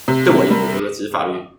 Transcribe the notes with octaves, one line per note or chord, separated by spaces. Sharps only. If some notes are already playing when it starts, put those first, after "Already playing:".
C3
C3
G3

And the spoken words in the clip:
对我而言，我觉得其实法律